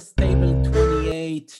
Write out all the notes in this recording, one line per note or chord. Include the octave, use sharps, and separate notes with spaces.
C2
A4